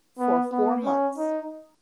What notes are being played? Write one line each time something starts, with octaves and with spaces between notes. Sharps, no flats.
B3
B3
C#4
D#4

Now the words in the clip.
for four months